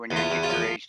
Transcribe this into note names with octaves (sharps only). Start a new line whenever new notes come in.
E2
F4
E2
F4
F3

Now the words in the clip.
when you get your age